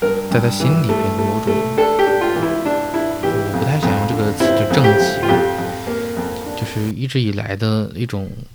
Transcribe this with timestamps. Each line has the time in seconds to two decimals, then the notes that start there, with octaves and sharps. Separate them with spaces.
0.02 G2 A#4
0.31 G2
0.60 E3
0.89 A3
1.19 A3
1.47 A3
1.77 D4 A4
1.99 G4
2.06 D4
2.21 F4
2.35 E3
2.42 E4
2.65 D4
2.94 D4 E4
3.23 E3 G4
3.53 F2
3.82 F2
4.12 D3
4.40 C4 E4
4.70 F2
4.84 G4
5.00 F2
5.23 F4
5.29 F2 G4
5.58 F2
5.87 A#3
6.16 F2
6.46 D4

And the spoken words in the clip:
在他心里边的某种，呃，我不太想用这个词，就症结，就就是一直以来的一种